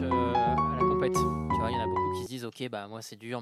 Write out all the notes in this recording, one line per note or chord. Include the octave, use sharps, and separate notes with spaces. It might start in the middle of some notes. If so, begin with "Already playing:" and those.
Already playing: F2
F#3 B5
G#5
D#2
C#6
F#3 C#6
D#2 C#6
F#2 B5
A#5
F#3
B5